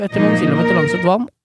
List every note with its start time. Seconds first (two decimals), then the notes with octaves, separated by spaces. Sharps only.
0.11 A#2 F3 A#3 D#4 D#5
0.55 A#4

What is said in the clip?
etter noen kilometer langs et vann